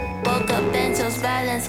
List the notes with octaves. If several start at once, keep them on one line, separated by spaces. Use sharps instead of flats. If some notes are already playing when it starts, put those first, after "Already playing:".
Already playing: F#2 D3 B4
G#3 A4
A4
F#2 G#4
F#4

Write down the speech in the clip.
Woke up and chose violence.